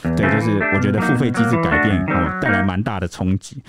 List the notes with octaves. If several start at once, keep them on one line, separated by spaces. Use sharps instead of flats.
E2
C#3 E3 A3 C4
E3
A3 D4 G4
B2
F#3 A#3 D#4
B2
F#3 A#3
E3
A3 D4 F#4
F#2
D#3 G3 C4
F#3
A#3 D#4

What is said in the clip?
对，就是我觉得付费机制改变，好带来蛮大的冲击。